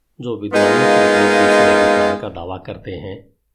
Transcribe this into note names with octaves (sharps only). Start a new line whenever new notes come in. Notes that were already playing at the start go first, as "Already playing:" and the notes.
G#3 A#3 B3 D#4 F4